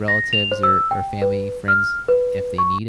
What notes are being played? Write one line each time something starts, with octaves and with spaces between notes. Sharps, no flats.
A#6
F7
C5
E6
G5
B4
F6
B4
C#6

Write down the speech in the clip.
relatives or, or family friends if they need